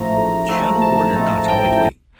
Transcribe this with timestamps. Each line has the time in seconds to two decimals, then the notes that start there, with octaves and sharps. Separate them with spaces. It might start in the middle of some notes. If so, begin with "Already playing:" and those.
Already playing: A1 G#2 F3 A3 A#5
0.16 A1
0.49 G#2 F3 A3
0.81 A1 A5
1.16 G#2 F3 A3
1.48 A1 G5